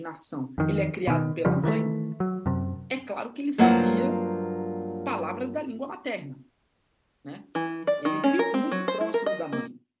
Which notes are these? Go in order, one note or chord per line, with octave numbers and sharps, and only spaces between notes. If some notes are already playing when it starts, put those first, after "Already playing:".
F2 D#3
B2 D#3
F2 C#3 F3 G3
D#3 E3 G3 A3
F#3
F#2 C3
G2 F#3 A#3 F4 C5 F#5
E3
D5
D#3
C#4
A#4
C4
F#3
C5
E4
A#4
D#5
A#3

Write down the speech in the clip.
nação, ele é criado pela mãe, é claro que ele sabia palavras da língua materna. Né? Ele vive muito próximo da mãe